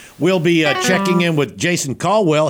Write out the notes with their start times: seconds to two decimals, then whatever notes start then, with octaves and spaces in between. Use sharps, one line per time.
0.66 G4
0.75 F#4
0.84 B3
0.93 G3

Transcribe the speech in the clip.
we'll be uh, checking in with Jason Caldwell.